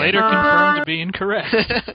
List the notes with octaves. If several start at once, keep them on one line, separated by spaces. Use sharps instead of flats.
A3
D4
D4
D4